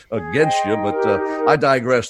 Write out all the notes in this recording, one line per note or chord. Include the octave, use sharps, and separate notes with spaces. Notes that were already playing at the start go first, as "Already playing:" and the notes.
G#4
C5 D#5 G5
D#4
G4 A#4
D#4
A#4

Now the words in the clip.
against you. But uh, I digress.